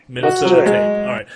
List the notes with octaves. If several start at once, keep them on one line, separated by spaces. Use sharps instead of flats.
F#4
F#3
G#3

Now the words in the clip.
let's do Minnesota tape. All right.